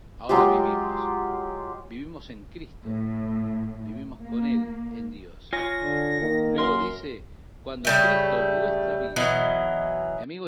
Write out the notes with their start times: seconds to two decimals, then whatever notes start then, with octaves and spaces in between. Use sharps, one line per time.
0.29 F#3 G#3 F4 G4
2.87 A2
4.25 A#3
5.53 F4 C#5 G#5 A#6
5.83 D3
6.21 D#3 A#3
6.58 F#2 A#4 C6
7.85 C#3 G3 A3
9.16 B2 E3 F#3